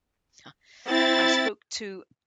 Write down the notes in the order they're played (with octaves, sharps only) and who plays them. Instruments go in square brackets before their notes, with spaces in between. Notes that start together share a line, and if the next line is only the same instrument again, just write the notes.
[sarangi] C4 [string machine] E4 A6